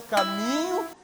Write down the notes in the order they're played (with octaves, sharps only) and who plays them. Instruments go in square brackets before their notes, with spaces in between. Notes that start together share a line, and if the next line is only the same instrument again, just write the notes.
[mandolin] E4